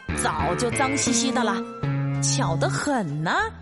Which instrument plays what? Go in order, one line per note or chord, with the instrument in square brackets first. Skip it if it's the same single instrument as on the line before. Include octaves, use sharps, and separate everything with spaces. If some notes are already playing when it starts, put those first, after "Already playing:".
[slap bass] D2
D2
A2
A#3
C#3